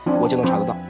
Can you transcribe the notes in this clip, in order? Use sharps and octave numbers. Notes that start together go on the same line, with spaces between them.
F3 C4 D4 F4
F3 C4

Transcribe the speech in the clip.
我就能查得到。